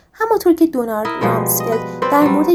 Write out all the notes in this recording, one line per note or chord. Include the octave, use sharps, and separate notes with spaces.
E4 A#4 D#5 E5
B2 F3 G3 G#3
D#5
B4
C4 B4 C5 D5
F#3 G3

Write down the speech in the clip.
همانطور که دونالد رامسفلد در مورد